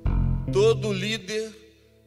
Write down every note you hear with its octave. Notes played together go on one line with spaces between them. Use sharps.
F1
C3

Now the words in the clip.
Todo líder